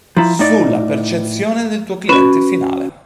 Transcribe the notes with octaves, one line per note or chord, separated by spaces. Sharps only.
F3 E4 A#5
A2 D#4 D5
C#4 F#4 B4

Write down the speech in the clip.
sulla percezione del tuo cliente finale,